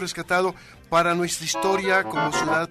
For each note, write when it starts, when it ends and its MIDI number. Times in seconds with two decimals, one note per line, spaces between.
1.54 1.78 64
1.54 1.78 73
1.54 1.78 80
1.84 1.99 71
2.03 2.11 45
2.15 2.27 49
2.15 2.27 57
2.15 2.27 62
2.15 2.27 77
2.15 2.27 85
2.15 2.27 90
2.33 2.43 39
2.33 2.43 49
2.33 2.43 59
2.33 2.43 65
2.33 2.43 77
2.33 2.43 82
2.46 2.54 45
2.46 2.54 51
2.46 2.54 56
2.46 2.54 64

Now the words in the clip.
rescatado para nuestra historia como ciudad,